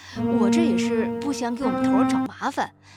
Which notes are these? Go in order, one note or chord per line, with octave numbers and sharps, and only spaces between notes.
A#3
C4